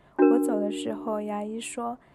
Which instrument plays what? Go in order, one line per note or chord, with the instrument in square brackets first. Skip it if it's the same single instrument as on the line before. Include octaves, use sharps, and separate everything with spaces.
[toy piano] D4 F#4 A#4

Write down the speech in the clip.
我走的时候，牙医说